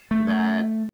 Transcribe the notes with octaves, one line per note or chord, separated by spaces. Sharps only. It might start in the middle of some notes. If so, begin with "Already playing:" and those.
A3